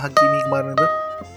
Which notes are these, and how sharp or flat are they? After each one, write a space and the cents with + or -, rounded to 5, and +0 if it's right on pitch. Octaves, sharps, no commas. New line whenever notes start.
D#5 -5
D#5 +10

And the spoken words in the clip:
Hakimi kemarin itu